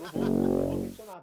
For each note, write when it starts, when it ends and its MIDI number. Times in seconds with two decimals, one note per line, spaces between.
0.15 0.86 30